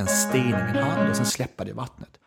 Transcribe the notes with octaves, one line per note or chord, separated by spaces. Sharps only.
G#3 C#5
A#2 D#5
A#2 D#5
C#4 C#5
G#3 C#5